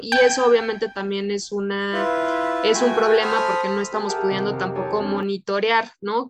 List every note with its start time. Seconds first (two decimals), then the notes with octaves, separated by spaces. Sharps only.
0.12 G5
1.93 E4 F4 B4
2.74 A3 F#4 G5 G#5
3.22 A4 C5 B5 D#6 F6
3.92 G4 G#5 A5
4.08 G4 G#4 A#4 E5 F#5 G5
4.27 C3 D#3 D#5 D6
4.53 F2
4.75 D#4 G4 A4 C#5 G#5
5.00 C4 D4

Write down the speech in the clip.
Y eso obviamente también es una, es un problema porque no estamos pudiendo tampoco monitorear, ¿no?